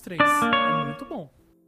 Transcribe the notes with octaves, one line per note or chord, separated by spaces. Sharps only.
D4 D5
A#3
C#5